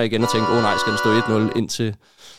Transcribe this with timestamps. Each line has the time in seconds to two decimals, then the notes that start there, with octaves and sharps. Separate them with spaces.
0.20 D4 F#4 B4 B5 F6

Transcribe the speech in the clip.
igen at tænke, åh oh, nej, skal den stå 1-0 indtil